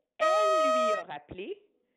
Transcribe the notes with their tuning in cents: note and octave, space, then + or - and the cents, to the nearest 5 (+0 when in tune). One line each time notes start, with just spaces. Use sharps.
D#5 +25